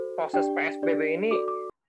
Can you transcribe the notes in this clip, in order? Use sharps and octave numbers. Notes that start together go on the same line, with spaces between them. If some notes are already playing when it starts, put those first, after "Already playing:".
Already playing: F#4 A4 C5
D4 G4 D5 G5
D4 G4 D5
F#4 A4 D5 D6
D6